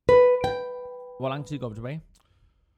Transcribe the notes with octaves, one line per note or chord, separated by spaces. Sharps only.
B4
G5